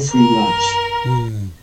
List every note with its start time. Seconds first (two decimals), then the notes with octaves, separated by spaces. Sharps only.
0.12 A#4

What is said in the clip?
free lunch, mm.